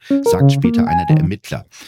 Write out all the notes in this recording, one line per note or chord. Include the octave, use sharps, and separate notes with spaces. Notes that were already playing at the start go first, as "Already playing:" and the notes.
C#4
A#4
C#3
A#3
G#5
D#3